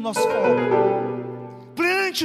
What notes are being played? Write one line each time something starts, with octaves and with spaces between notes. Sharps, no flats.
A#3 A4 B4
A#4 C5
B2 A4 B4
G#4 A#4
G3 G4 A4
B2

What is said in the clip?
nosso foco. Plante